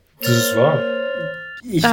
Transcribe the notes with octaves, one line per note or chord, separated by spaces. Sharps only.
A#3 C5 C#5 F6 A6 F7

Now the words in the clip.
Das ist wahr. Ich Ah.